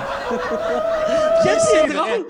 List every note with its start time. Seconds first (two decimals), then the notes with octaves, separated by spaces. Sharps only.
0.02 C#5
0.25 B4
0.48 D#5
0.60 E5
0.73 D#5
0.84 E5
0.96 D#5
1.08 E5
1.19 D#5
1.30 E5
1.43 D#5
1.54 E5
1.65 D#5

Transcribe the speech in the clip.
C'est drôle?